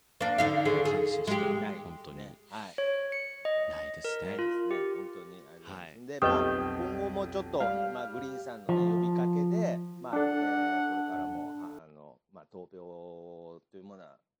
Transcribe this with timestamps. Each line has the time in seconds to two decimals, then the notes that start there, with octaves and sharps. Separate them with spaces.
0.21 A#3 D4
0.38 D3 D#4 F5
0.65 D#2 D3 G#4
0.85 G#4
1.27 G#3 G4
2.78 C#5
3.12 C#7
3.45 D#5
4.05 A#4
4.39 F4
4.71 G4
6.22 B1 F2 G4 B4 D#5 G5 D#6 G6
7.60 G3 F5
8.69 F3
10.13 D4 A4 F#5